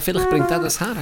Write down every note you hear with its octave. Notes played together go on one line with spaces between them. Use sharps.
F#4
F4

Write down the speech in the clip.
Vielleicht bringt er das her.